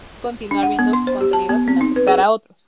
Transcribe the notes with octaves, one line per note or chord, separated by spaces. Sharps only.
D4
F#5
B3
C6
C5
G4
A5
B3
C4
D#4
B4
G#4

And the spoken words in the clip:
continuar viendo su contenido sin afectar a otros.